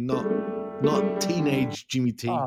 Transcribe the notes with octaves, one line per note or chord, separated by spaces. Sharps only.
A3
G3
A3
A3
G3
G3
D3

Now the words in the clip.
not not teenage Jimmy T, Oh.